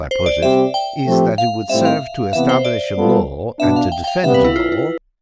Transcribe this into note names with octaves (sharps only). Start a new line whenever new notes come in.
C5
D5
C3 G3 C4 G4 E5
G5
F3 A3 C4 G4
F5
A2 G3 C4 E5
F5
C3 E3 B3 E5
C5
D5
G3 B3 F4 A4
B2 B3 D4 E5
F5
G5
G5
F5
C3 G3 B3 E5
B4
E4
F4
E4